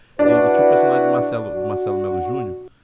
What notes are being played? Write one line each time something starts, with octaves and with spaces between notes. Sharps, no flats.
D4 E4 F#4 B4
F#4